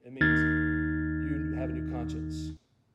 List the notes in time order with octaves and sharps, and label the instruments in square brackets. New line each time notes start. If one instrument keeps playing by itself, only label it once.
[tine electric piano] D#2 D#3 D#4 F6 G#6 A6